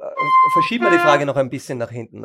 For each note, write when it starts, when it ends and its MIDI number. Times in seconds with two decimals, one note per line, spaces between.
0.17 0.64 84
0.81 1.14 65